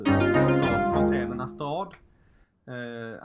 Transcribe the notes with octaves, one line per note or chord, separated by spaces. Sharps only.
G1 G2 G3 C#4 D#4
F4
C#2 C#3 G#3 C4 D#4
F4
G#1 G2 G3 F4
D#2 D#3 G#3